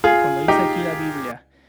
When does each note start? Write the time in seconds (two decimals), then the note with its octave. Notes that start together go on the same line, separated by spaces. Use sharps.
0.04 F4 G#4
0.48 D#4 G4